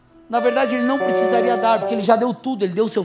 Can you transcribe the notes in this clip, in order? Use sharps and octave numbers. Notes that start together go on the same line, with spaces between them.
D5
F#3
G3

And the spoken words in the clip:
na verdade Ele não precisaria dar, porque Ele já deu tudo, Ele deu o seu